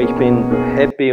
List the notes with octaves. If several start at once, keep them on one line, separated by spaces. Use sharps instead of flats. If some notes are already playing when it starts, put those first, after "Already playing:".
Already playing: B2 A#3 C#4 G#4
B2
A#3 C#4 G#4